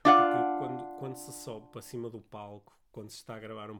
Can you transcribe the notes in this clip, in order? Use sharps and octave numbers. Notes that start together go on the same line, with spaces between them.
D4 F4 F#5